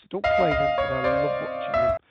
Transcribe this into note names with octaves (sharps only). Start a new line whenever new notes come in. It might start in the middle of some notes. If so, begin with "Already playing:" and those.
D#5 F5
D#5 F5
C#5
C5 D5
E5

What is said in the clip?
I don't play them, but I love watching them.